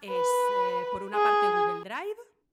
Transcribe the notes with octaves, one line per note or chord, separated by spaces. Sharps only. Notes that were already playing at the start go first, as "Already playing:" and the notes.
B4
G#4